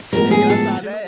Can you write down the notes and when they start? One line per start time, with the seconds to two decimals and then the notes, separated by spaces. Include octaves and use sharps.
0.13 A2 F3 G#3 B3 A#4
0.31 G#4
0.50 A4